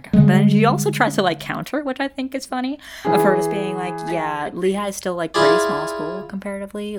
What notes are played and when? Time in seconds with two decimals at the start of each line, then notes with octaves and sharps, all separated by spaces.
0.13 D3 G3 G#3
3.05 E3 G#4
5.34 E4 F4 G#4 D5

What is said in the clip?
god. But then she also tries to like counter, which I think is funny, of her just being like, yeah, Lehigh's still like pretty small school comparatively.